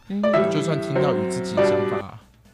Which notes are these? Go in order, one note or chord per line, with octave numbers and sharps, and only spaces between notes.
D5
A2 E3 G3 E5
F#2 F#3 C4
B2 G3 D4 D5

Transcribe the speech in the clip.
嗯哼，就算听到与自己想法